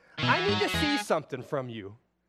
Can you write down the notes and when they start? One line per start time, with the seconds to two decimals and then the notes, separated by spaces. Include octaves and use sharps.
0.18 D#3
0.22 B2 E3
0.48 G#2 F#3
0.67 F#3
0.74 E2 G#3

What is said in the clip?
I need to see something from you.